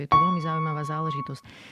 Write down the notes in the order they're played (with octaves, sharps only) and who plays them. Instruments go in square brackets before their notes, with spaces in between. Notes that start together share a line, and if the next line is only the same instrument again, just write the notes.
[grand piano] C#6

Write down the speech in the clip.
Je to veľmi zaujímavá záležitosť.